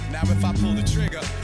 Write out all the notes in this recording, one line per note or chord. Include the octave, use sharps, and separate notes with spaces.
G2
G#2
G#1